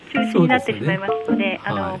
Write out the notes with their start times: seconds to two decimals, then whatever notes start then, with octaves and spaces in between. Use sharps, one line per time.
0.15 A3 F5 F6 A#6 D7
0.50 C#5 G5 G#5
1.08 A4 F5 C#6
1.28 A3 A#3 D4 A#4